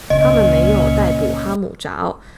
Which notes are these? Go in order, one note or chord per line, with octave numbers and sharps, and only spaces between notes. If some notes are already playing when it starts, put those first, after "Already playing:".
C#2 A#2 C#4 D#5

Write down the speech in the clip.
他们没有逮捕哈姆扎哦，